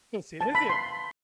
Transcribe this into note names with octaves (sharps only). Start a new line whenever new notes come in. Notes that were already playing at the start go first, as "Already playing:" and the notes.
A5
B5
C6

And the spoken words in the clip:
¿En silencio?